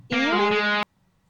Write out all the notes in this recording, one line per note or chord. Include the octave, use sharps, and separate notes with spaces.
A#3
G#3
G#3